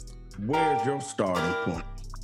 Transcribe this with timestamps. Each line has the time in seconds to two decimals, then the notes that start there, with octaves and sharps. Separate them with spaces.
0.53 D4 G4 A#4
1.35 E4 G4 A#4 D5